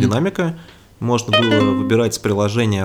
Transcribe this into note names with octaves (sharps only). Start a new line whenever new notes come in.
D#5
B4
D4
C4